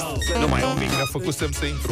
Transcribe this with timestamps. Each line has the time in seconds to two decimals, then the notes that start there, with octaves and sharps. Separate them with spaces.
0.22 A#6
0.35 A#3
0.48 C2
0.63 C4
0.76 C2
0.92 D#6